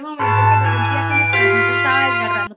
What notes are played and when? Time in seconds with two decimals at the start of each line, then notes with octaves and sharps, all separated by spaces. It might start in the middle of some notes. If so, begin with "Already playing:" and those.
0.20 G#2 B2 A5
0.64 E3 G#5
1.10 D7
1.33 F4 G4 B6